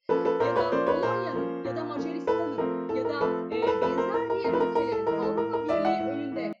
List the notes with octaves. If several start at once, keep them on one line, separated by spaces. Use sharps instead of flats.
F3 A#3 C#4 A4 B4
A4 B4
A#2 A#4 C5
B4 C#5
F3 A#3 C#4 C5 D5
B4 C#5
A#2 A#4 C5
F3 A#3 C#4
A#2
F3 A#3 C#4
A2 A4 B4
F3 A3 C4 A#4
A2 A4
A#4
F3 A3 C4 A4 B4
A2 A4
A#4
A4 B4
F3 A3 C4 A4 B4
A#4 C5
A2 A#4
A#4
F3 A3 C4 A#4
B4
A#4
A2 A#4
A4
E3 G#3 A#4
A4
A2 A#4
A#4
E3 G#3 D5 E5
E5 F#5
A2
E3 G#3